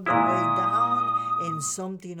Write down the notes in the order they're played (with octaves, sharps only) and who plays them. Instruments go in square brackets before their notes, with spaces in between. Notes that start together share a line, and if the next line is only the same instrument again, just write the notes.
[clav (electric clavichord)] A#2 G#3 E4 [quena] D#6